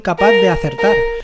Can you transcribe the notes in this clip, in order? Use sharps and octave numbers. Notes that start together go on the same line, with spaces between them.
A#4
A#4